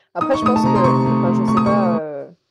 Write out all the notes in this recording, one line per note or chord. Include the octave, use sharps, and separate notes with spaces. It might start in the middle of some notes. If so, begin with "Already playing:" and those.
D#4 D#6
C#6
A3 D#6
A5
C3 A#5
C6
C3 C#6
A3
A3
A3 C#6
D#6
A3 C#6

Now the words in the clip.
Après, je pense que, enfin, je sais pas, euh,